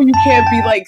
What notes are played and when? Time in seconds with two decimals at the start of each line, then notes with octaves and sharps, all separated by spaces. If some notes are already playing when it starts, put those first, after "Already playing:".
0.14 F#2 A5
0.30 F#2 A5
0.47 G5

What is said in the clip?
you can't be like